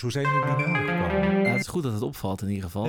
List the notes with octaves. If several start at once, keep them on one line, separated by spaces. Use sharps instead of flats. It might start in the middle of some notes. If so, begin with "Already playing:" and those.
C5
D3
D7
G#4
F3
G3
G3
C7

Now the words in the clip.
Hoe zijn jullie op die naam gekomen? Nou, het is goed dat het opvalt in ieder geval.